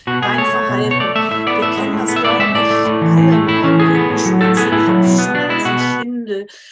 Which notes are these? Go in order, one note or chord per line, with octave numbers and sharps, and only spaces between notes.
B2 F#4
B2 G#4
A3 C#5
A3
B2
B2
C#5
A3 D5
A3 E5
A2 E5
B3 D5
A2 E5
G#3
A2
B3
E5
A2 D5
G#3 E5
A2 D5
A3
A2
E3
A2
A3
A2 E4
E3 C#4
A2 G#4
B3
A2
F#3
A2 A4
B3 G#4
A2 E4
F#3
B2
B3
B2 D4
G#3 E4
B2 F#4
B3